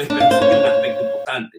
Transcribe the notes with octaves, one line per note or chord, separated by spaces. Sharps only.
D4
F5
C5
C#5
C#5